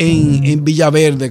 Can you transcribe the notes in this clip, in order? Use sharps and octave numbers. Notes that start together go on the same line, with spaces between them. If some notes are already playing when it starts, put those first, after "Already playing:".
F#3
A#2
A3
C#3